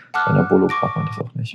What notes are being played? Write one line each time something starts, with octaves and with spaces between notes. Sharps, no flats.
F#5 A5 D6 F6 F#6
C#6 D6 A#6 D7